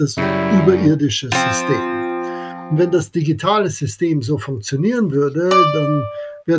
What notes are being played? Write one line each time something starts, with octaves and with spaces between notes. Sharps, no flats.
F#2 C#3 G3 E4
F3 C4
D5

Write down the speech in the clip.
das überirdische System. Und wenn das digitale System so funktionieren würde, dann wäre